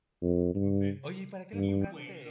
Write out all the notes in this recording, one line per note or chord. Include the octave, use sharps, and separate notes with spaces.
F2
G2
G2